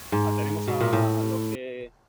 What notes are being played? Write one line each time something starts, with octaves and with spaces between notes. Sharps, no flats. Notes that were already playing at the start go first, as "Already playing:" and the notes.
G#2
B2
A#2
A2